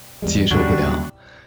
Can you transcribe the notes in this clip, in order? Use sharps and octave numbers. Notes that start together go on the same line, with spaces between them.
E2 G3 G#3
D#2 C#3 F#3 G3 D4 F#4